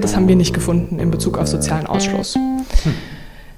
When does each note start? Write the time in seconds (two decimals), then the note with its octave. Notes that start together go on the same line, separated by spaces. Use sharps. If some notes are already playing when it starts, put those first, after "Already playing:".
0.03 G#2
0.28 B1
0.46 A#1
0.99 A1
1.41 D2
1.94 G3
2.35 C4